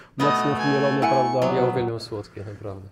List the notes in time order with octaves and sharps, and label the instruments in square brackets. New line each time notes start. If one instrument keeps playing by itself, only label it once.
[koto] B2 B3 [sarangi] A3 [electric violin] D#5 D#6
[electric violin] G#5
[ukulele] E4 F#5 G#5 [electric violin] C#6 C#7
[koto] F#3 [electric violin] B3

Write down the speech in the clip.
mocno chmielone, prawda? Ja e, uwielbiam słodkie, naprawdę.